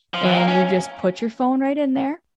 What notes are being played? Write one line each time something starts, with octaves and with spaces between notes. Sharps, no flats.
F3
E3
A#3
C#4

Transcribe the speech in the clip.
And you just put your phone right in there